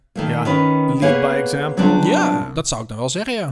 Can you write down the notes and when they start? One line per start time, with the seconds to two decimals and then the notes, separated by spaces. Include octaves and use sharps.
0.15 D#3 A3 A#3
0.45 D#3 C#4 B4
1.02 A#3 B3 G4 G#4 B4 C#5
1.77 F#3 G3 B3 D4 F4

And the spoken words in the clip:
ja, lead by example? ja, dat zou ik dan wel zeggen, ja.